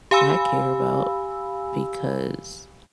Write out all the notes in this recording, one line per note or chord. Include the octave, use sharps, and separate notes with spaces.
G4 F5 G#5 B5 E6